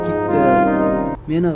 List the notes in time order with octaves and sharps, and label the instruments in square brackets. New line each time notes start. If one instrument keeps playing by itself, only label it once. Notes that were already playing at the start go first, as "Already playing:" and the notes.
Already playing: [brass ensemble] G#2 F3 G#3 D#4
C3 D#3 G3 A#3 C#4 F4
D#4